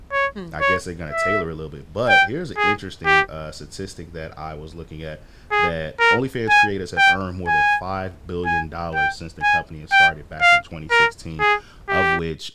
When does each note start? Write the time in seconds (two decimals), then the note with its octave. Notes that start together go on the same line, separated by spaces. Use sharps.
0.12 C#5
0.61 C#5
1.10 E5
2.09 G5
2.57 G#4
3.06 G4
5.52 G#4
6.00 A#4
6.50 G#5
6.98 G5
7.47 G#5
8.45 G#5
8.95 G5
9.43 G#5
9.92 G5
10.41 F5
10.91 A#4
11.40 G#4
11.89 G4